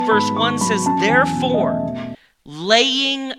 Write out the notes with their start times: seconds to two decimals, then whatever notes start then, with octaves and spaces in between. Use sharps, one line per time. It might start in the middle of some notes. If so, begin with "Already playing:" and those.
Already playing: B3 A5
0.11 G#2 B5
0.36 D#3 C#6
0.61 F#3 B5
0.86 C#4 A5
1.09 E2 G#5
1.34 B2
1.54 D#5
1.58 A3 E5
1.84 B2